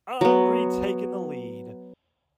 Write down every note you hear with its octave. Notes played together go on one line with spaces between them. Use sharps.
F#3 B3